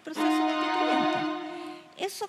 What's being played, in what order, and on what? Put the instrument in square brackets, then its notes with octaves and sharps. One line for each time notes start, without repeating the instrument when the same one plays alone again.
[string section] D#4 F4 F#5